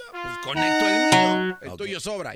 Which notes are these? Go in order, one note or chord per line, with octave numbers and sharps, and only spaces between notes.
F4
D#4 F#5 A#5
F#3